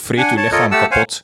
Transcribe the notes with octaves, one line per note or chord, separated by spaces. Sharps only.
D4 F#5 G#5
C#5 A5
F4 A4 A#4 C#5 D#5
A3 G4 F#5 A5 E6
C5 C#5 F5 F#5 G#5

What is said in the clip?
Vreet je lichaam kapot.